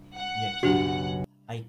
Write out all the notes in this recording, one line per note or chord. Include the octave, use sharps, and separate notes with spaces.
F#5
B1 F#2 C#3 D4 F#4 G4